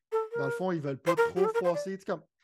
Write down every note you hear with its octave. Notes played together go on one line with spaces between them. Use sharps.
A4
A#4
C5
A#4
G4
A4
A#4
C5
D5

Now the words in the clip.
dans le fond, ils veulent pas trop froisser. Tu, comme,